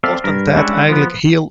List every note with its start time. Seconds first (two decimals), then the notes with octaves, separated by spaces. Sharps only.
0.04 C4 A4 D5 E5 F5
0.24 G2 A#4
0.54 G3 G#3 C#4 D4 E4 F#4
0.89 F3 B3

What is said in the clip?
korte tijd eigenlijk heel